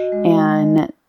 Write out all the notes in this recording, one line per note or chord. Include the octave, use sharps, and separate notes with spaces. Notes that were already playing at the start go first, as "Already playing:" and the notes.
Already playing: F#4 D#5
G#3
G#3
G#3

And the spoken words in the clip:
And